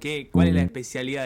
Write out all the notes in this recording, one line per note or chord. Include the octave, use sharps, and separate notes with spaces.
F2